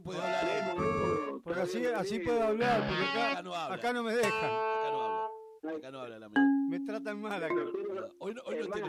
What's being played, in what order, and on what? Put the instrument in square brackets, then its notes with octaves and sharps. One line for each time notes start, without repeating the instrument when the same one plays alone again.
[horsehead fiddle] E5 A5 [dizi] F5
[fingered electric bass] G1 E2 G2 [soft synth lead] A4 [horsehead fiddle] C#5 [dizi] D6
[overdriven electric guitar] C#2
D#3
C#4
C#4
[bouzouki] A3
[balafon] C#4
F4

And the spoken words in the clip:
puede hablar él. Por- porque así, así puedo hablar, porque Porque acá, acá no habla. acá no me dejan. Acá no habla. Acá no habla el amigo. Me tratan mal acá. Hoy no, hoy no Es tiene